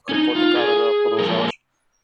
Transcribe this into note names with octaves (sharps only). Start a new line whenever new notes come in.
C#4
D#4
F4
G#4
A#2 F3 G#3 A#4